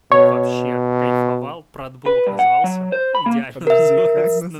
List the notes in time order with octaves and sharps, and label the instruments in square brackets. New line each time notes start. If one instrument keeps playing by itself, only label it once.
[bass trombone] B2 [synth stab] C#5
[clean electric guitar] B4
G2
F#5
F#3
C5
B5
A#3
[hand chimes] A#4 E5